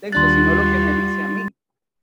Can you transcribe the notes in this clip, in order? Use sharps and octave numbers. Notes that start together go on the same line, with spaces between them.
D#2 G3 D4 F4 F#4 C6 F#6 A6